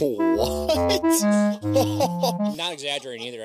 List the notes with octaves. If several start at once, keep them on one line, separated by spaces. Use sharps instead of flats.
E4
D2
F2
E4
G#3
G#2
F3
G#3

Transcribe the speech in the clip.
What? Yes. Um, not exaggerating either.